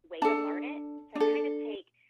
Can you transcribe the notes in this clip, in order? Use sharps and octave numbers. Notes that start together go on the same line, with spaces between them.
D4 A4 A5
D4 A4